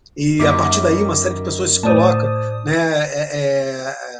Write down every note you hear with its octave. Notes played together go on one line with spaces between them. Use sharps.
F#2 G3 A#3 D#4 D6 B6
A2 C5 D5 A5 D#6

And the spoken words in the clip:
E a partir daí, uma série de pessoas se coloca, né, é, é,